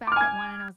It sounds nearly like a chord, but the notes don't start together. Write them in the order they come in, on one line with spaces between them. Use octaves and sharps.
D6 F6 G#5 G#6